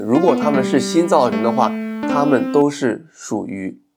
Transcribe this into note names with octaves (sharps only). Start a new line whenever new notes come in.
F4
B3
A3
G3
A3
D4
C4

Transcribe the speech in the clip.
如果他们是新造人的话，他们都是属于